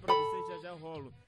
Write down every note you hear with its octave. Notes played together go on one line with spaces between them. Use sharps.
A4 B5